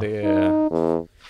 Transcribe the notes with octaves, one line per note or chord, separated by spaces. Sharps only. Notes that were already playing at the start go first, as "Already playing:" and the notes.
D#4
E2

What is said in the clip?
Det.